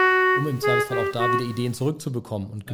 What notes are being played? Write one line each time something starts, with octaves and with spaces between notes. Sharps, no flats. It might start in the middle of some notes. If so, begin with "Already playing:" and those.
Already playing: F#4
G#4
G4
F#4